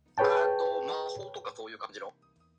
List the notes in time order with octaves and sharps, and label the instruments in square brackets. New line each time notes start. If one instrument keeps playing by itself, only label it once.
[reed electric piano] G#4 B4 C#5 G5 A5